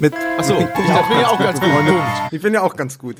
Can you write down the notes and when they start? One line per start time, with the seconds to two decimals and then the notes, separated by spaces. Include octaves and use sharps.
0.12 E4 C5 F5 G#6
0.75 G#5 A5 B5 C#6
1.09 F#5
1.61 G2 F5 A#5 C#6
1.99 D#5 A5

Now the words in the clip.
mit. Ach so, ich bin ja auch- bin ja ganz, auch ganz gut, befreundet. Punkt. Ich bin ja auch ganz gut.